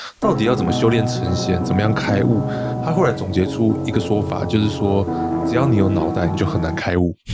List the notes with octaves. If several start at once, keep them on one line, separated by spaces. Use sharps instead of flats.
C#2 C4
C#2
B3
B2
B2
F#3
C4
F#3
C#2 B3
C#2 C4
B2 C#4
C#2 C4
B2
B3
F#3
F#1
F#1
C#3
F#1 C4
F2
F#1
F2
C#3
F2
E3 B3
E3
C4
E3
D#3 C4
F#3
D#2
D#3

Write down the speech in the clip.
到底要怎么修炼成仙，怎么样开悟。他后来总结出一个说法，就是说。说只要你有脑袋，你就很难开悟